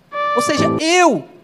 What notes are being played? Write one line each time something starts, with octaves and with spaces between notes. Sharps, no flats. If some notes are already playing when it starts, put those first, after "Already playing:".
D5
A2 E3 A3 C4 G4